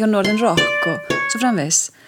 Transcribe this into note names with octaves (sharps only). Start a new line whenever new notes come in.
C6
D5
C#5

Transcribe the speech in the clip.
hjá Northern Rock og svo framvegs